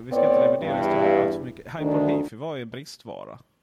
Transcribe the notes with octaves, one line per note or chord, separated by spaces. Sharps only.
A2 B3 C4 E4 C#5 D5
E2 G2 E4
D2 D#3 D4